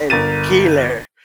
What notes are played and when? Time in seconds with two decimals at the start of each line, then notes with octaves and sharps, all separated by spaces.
0.10 G1 A#4 A6 D#7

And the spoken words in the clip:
el killer.